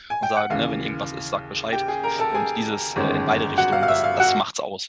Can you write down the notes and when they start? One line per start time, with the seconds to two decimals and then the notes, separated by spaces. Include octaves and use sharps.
0.10 G#5
0.23 G5
0.37 F#5
0.50 D#2 C#3 E3 F5
1.72 G4 G5
1.88 G#4 G#5
2.03 A#4 A#5
2.19 A4 A5
2.34 G#4 G#5
2.96 G1 F#2 D#3 G#3 C#4
3.58 F#4 F#5
3.72 F5
3.83 F5
3.88 E5
4.04 F5
4.20 F#4 F#5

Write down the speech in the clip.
und sagen, ne, wenn irgendwas ist, sag Bescheid. Und dieses äh, in beide Richtungen, das das macht's aus.